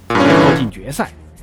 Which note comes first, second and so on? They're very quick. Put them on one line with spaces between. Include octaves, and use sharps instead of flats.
A#2 G2 C#4 D3 E3